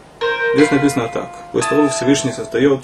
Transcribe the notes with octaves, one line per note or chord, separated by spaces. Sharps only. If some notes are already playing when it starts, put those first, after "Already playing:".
A#4 C5
F4 B5
E4 A5 D#6